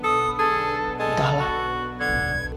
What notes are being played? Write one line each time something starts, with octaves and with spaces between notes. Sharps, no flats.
A4 D#6
G#4 A4
G#3 A4
F#4
D3 G#6